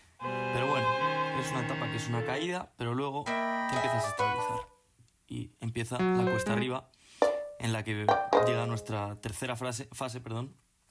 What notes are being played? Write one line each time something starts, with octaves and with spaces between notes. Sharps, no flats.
B2 G3 C5 G#5
D#3 C#4
F4 A4
A#3 D#5 E5 G5 B5
G#4 E5
D5 D6
B4 F#5 C#6
D4
F#3
C5
G#3
D5
D5 G5
G#3 C5 D#5